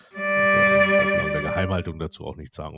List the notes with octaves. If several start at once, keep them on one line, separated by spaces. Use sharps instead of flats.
G3 D5